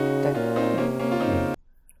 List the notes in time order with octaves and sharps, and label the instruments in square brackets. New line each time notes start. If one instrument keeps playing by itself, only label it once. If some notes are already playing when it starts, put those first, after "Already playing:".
Already playing: [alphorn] C#3 [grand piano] D#4 F#4
[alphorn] A#2 [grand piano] C#4 F4
[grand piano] C4 D#4
[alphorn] C3 [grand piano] A#3 C#4
[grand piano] A#3 C#4
F4
[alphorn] C#3 [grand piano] C4 D#4